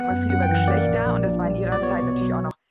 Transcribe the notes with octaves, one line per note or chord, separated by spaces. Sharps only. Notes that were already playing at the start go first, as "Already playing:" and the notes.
Already playing: B3 F#5
F#2
F#2 F#5
G5
E3
F#5
A#3 D5
A#1
A#1
A#2
G3
B1
D5
B3 C#5
B2
F#3